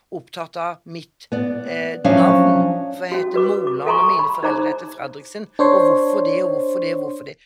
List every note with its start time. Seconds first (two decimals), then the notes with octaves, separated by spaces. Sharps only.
1.32 B3 D5
2.04 F3 F#3 C#4 D4 E5 F5
3.12 C#4 F#4
3.34 F#4 B4 D6
3.67 D6
3.86 A4 F5 G#5 A#5 C6 C#6
4.19 B5
4.43 D#4 C5 A#5 D6
5.59 D4 C5 C#5 C6